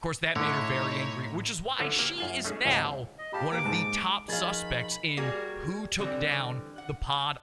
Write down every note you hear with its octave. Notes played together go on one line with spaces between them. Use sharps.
A2 D3 D#4 E4 C#5
D3 C#4 E4 A4 B4
A#3 G4
F#2 F4 G#5
A3 C#4 D#4 G#4
C#2 G#2 C3 E4 C5 C#5
D#5
G4 F5 A5 B5
A#3 D6 F#6
G#2 A5
D#3 F3 G#4 F5 B5 A6
G3 A#3 F#4 G#4
D3 E3 G3 C4
F#5